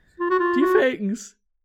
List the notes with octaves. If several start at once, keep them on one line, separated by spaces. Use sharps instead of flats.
F4
F#4
F4
F#4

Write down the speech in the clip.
Die Falcons.